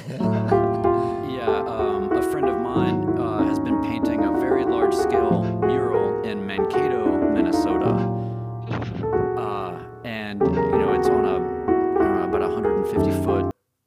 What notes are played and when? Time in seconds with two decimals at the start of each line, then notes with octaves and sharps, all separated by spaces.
0.20 A2 F#3
0.51 F4 G4
0.84 F4 G4
1.47 G4 A4
1.79 F#4 G#4
2.11 E4 F#4
2.43 F4 G4
2.75 G#2 D#3 F#3 E4 F#4
3.08 E4 F#4
3.38 C#4 D#4
3.70 C#4 D#4
4.03 D4 E4
4.18 D#4 F4
4.34 E4 F#4
4.51 F4 G4
4.67 E4 F#4
4.82 F4 G4
4.99 F#4 G#4
5.14 F4 G4
5.30 A2 F3
5.62 F#4 G#4
5.94 G#4 A#4
6.57 G4 A4
6.74 F#4 G#4
7.06 D4 E4
7.22 D4 E4
7.38 D4 E4
7.53 D#4 F4
7.70 E4 F#4
7.85 A#2 F#3 F4 G4
9.03 A4
9.13 F#4 G#4
10.40 E2 C#3 F#3 G4 A4
10.56 G#4 A#4
10.73 G4 A4
10.88 F#4 G#4
11.05 F#4 G#4
11.68 E4 F#4
11.96 G4
12.00 E4 F#4
12.33 F#4 G#4
12.64 G#4 A#4
12.96 F#2 D#3 F#3 G4 A4
13.28 F4 G4